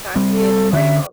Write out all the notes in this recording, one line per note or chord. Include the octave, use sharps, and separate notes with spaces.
G3 C4
A4
D3 C#4 E5